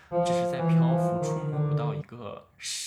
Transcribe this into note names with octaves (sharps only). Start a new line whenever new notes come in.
F3
E3
F3
D#3
D3